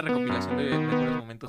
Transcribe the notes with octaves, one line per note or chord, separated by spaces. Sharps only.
B3
F#2
B3
D#3
B3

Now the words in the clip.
güey. recopilación de mejores momentos.